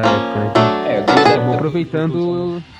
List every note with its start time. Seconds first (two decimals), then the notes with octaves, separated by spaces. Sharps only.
0.03 F3 A#3 C#4
0.55 F#3 A3 D4
1.08 F#3 B3 D4 A#4
1.17 A4
1.25 G#4